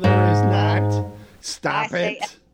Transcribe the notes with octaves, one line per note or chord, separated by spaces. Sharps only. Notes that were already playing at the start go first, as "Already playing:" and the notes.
G#2